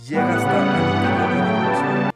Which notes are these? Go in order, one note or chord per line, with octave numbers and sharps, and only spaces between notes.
A2 G3 B3 F#5
C#3 G3 B3
G2 E3 B3 F#5
A2 F#3 B3 G5
C#3 F#3 A3
C#3 G3 B3 A5